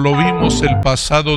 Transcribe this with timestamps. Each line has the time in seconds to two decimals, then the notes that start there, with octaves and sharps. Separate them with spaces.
0.12 F#5 B5 D#6 G#6
0.25 A4
0.39 A1 D3 G3 A3 B3 A5
0.67 G2 F5